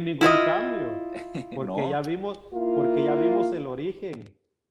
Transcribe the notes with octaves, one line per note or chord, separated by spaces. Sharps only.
E4 F4 C5 D#5
A#3 E4 F4